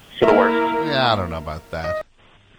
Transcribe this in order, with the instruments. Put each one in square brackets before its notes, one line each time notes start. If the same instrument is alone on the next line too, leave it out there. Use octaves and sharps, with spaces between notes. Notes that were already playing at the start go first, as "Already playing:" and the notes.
[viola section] A#3 E4 A#4 [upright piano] E5
[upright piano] D#5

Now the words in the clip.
for the worst. Yeah, I don't know about that.